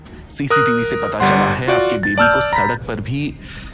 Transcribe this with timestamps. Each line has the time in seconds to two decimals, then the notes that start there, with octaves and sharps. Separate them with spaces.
0.50 A#4 D#6 F#6
1.20 G1 G3 F#5 C6
1.67 F4 F#4 D5
2.03 A6
2.18 D5 A5 E6 F6 G6
2.53 A#5 B5 B6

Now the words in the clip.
सीसीटीवी से पता चला है, आपके बेबी को सड़क पर भी